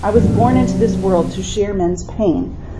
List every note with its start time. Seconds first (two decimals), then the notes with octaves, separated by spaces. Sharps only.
0.15 F2 G#2 B2 D3
0.48 C3 F#3 G3